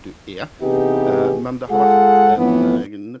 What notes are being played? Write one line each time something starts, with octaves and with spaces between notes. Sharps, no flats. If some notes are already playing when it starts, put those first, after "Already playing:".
C3 E3 B3 D#4 G4 G#4
G#3 F4 G#4 A4 F#5
F2 A2 E3 B3